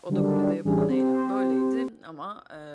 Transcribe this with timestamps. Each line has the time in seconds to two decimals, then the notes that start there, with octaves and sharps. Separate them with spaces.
0.09 D3 D#3 F#3 G3 D4
0.64 A1 E3 G3 C#4 D4 G#4
0.88 C4 G4 C5